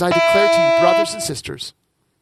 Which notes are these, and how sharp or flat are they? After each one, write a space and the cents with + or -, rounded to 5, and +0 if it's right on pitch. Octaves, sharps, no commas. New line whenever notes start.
E4 +15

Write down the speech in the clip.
I declare to you, brothers and sisters,